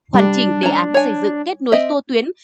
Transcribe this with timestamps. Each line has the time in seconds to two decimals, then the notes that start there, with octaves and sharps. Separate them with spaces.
0.14 G3 D4
0.63 C#4 A#5
0.94 C#5 G#5
1.72 C4 D#5 E5